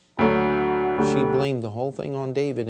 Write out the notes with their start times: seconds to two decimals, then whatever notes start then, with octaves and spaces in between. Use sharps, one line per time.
0.19 D2 D3 F#3 A3 F#4
0.98 D2 D3 F#3 A3 G4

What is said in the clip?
she blamed the whole thing on David.